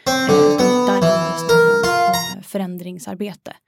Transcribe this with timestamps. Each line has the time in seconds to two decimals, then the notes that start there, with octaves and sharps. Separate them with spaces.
0.07 C4
0.29 D3
0.59 B3
1.02 E3
1.49 A#4
1.84 F4
2.14 A#5